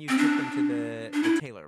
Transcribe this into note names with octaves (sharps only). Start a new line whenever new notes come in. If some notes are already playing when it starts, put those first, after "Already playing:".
C4
D4
D4
E4